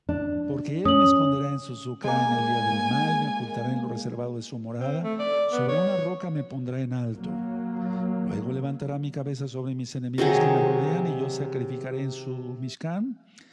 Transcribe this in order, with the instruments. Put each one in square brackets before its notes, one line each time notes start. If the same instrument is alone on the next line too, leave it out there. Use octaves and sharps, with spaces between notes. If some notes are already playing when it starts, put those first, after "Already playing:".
[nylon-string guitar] D4
[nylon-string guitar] C#4 [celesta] D#6 F#7
[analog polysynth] G#3 A#3 [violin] G#5
[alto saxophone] C4
A3
D5
B3
C#5
[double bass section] F#3 A#3
[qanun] C3 D#3 F#3 G#4